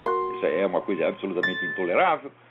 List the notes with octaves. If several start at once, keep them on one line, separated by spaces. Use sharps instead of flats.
A#3 F#4 C6
A6